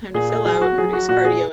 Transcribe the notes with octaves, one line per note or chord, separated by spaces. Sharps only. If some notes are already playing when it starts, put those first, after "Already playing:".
A#2 G#4
G#4
F#3 G#4
F#4
F#3 G#4
F#4
A#2 F#4
G#4